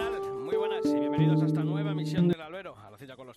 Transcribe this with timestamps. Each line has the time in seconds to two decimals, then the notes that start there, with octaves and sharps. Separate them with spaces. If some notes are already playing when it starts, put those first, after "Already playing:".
Already playing: G4
0.52 A4
0.85 D4
1.18 D#3
2.18 F3